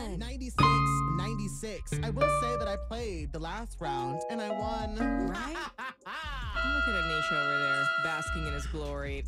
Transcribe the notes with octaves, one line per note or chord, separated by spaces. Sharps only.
D2 C#3 A3 C6 D#6
D3
D5
F4 G#5
B4 D#5
B3 E5 F5 G#5
A#3 C#4 D5
E5 F6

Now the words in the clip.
9696. I will say that I played the last round and I won. Right? Look at Anisha over there basking in his glory.